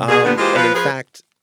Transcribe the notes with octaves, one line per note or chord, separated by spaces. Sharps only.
B2 G#4
D3 G3 B3
E3 G#3 A#3 F4 G4 C5
F3 B4
F3 G#4 B4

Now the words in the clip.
Um, and in fact,